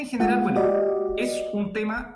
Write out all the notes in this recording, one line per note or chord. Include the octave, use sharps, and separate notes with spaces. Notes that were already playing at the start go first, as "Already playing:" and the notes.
G#3 A#3 F4 F#5
F#4 G4 D5 D#5